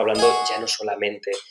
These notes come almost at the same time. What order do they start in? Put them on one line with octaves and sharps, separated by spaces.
D#5 G#4 F#4